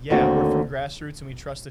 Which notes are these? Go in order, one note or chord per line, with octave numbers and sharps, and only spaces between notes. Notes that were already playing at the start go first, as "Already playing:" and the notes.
D#2 D3 A3 C4 F#4